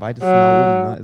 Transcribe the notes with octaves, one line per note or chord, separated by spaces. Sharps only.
F#3